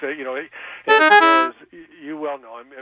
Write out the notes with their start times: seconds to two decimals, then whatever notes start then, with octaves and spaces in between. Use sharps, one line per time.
0.89 A4
1.00 D#4
1.10 G#4
1.21 E4